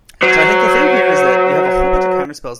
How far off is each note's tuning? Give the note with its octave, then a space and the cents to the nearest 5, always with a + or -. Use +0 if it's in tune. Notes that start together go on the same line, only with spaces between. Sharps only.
F#3 +0 C5 -25